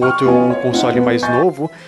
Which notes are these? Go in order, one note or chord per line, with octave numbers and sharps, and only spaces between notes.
G5 C#6 F6
B3 C#4 F4 D#5 G#5
C#5
C4 D#4 F4 F#5
B3
D#5 G#5 C#6 G6 A6